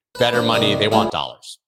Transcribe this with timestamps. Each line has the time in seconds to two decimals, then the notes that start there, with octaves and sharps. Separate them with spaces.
0.15 B4 A5
0.33 A#3 D4 C5
0.52 C2 D#3 G3 D4 D#4 D#6
0.92 A2 G3 E4 F4 G#4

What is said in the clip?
better money, they want dollars.